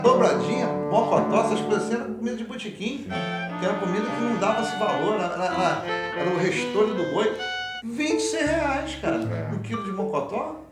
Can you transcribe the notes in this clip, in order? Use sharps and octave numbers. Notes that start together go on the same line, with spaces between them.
D3 F#3 B5
G#3 A3 F#4
A2 F3 A4 C#5 G5
D4 D#4
G2 C#3
F#5
D4
E4
F3 A4
F3
B3
C5
F#5
A4
C#2
E4
A2
D6
A4